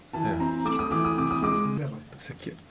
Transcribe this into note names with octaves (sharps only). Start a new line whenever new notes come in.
E3 A5
C4 A#5
A3 D6
D#6
E3 D6
D#6
C3 D6
D#6
G#3 D6